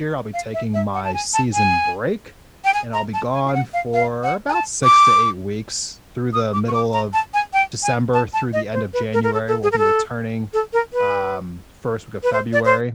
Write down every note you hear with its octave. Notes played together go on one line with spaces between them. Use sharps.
F5
E5
E5
F#5
A5
G#5
A5
G#5
G5
G#5
A#5
A5
G#5
F5
F#5
F5
F5
F#5
G#5
A5
D6
D#6
D6
C#6
D6
A#5
A5
G#5
G5
G#5
A5
A5
D#5
C5
B4
A#4
A#4
A4
A4
G#4
A#4
A4
A4
A#4
B4
B4
C5
D5
C5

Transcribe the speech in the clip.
year, I'll be taking my season break, and I'll be gone for about six to eight weeks through the middle of December through the end of January. We'll be returning um, first week of February.